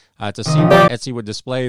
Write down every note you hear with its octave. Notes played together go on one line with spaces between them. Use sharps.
C3 D#3 D#5
A#1 C#3 F3
F3 G4 D5 G6